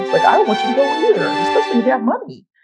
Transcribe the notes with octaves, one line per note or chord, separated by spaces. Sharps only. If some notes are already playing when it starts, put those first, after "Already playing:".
Already playing: C4 G4
A5
B3 F#4 A4 G5
A5
D4 G4 A5